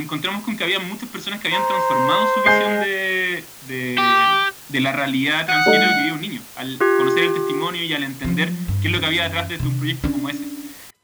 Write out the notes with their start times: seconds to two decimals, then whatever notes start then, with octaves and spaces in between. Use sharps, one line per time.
1.52 C5 A#5
2.46 G#3 G#5 G6 C7
3.98 G4
5.49 F#5 D#6
5.66 G3 A3 D#4
6.81 F4 G4
8.24 F3 F#3
8.68 G2
8.97 F#2
9.59 C3 D4
10.04 C#4 D4